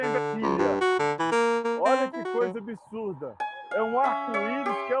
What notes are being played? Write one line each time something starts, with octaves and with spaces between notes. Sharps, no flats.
D3
C#2
G2
F#4
D3
E3
A#3
A#3
C4
E4
F#4
F#3
G#5
F5
C#4 E5
C#5 E5
G4 C6